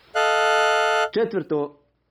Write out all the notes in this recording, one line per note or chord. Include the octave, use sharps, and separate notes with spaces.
A4 D#5 F5 F#6